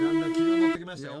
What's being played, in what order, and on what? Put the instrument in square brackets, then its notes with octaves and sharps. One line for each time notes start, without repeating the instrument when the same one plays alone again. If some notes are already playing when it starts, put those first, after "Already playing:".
Already playing: [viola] E4
E4